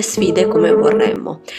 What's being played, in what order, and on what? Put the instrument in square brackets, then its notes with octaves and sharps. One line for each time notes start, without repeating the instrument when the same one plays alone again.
[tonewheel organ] G#3 A4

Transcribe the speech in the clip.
sfide come vorremmo.